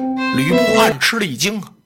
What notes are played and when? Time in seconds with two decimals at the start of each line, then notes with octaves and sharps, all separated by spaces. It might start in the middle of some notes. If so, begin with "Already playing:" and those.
Already playing: C4
0.18 C5
0.50 B3 E5
0.68 A3